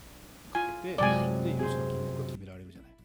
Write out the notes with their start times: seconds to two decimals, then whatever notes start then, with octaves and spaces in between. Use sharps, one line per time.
0.55 F4 G#5
0.98 F#2 C3 G#3 D5 G#5
1.59 G#4 C5